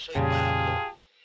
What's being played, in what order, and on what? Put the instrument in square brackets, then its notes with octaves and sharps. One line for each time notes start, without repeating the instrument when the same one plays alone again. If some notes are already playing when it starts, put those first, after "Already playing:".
[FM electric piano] F2 A#2 [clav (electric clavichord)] C#3 G3 [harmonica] F4 G4 A5 [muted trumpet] G#4